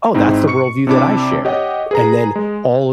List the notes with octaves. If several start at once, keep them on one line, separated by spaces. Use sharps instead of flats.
G#2 C4 D#4 E4
C#6 C#7
C3 C4 D4 E4 D6
G4 C#5 D#5 F#5
G#4 B4 A#5
G#3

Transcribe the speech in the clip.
oh, that's the worldview that I share. And then all